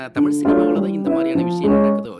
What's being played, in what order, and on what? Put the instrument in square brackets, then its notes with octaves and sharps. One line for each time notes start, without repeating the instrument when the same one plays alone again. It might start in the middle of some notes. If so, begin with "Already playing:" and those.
[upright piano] D3
F#3 A3 D4 F4
G3
B3 E4
F3
G#3 C#4